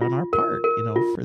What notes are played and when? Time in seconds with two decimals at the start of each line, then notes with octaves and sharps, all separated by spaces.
0.01 F4
0.33 A#4
0.64 A#4
0.96 F4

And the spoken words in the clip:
on our part, you know, for